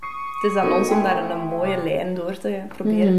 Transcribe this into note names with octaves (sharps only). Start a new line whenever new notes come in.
C#6 D#6 C7
B2 C#4 D#4 F#4 A4 A#4
A3 E4 G5 G#5 C6
C3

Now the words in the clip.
het is aan ons om daar een mooie lijn door te proberen Mhm.